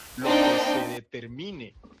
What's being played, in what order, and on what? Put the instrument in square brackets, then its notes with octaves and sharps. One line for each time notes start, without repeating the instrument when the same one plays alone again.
[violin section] A#3 C4 D4 D#4 G5